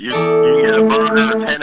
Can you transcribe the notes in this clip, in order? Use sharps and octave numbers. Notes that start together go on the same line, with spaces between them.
E2 A4 D5
A3